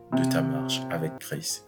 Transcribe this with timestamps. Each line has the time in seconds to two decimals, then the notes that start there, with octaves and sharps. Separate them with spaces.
0.12 C3